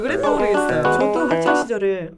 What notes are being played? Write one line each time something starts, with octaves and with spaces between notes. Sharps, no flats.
A2
G#3 D4
G#3
D4 F#4
B2
G#3 B3 F#4
G#3
B3 F#4
E3
B3 D4 F#4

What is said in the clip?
그랬나 모르겠어요. 저도 학창 시절에